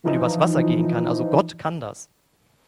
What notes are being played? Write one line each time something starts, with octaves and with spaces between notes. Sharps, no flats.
E3 F3 D#4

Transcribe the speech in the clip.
Und übers Wasser gehen kann. Also Gott kann das.